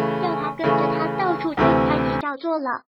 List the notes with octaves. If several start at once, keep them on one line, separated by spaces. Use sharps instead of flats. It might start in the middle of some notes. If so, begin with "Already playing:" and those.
Already playing: C#3 E3 A3
C#3 E3 A3
D2 C3 E3 A3 C4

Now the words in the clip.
让他跟着他到处飞，他也照做了。